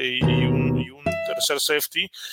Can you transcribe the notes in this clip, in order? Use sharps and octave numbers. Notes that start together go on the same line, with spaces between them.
D#2 B2 A5 A#5
E5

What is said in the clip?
y, un, y un tercer safety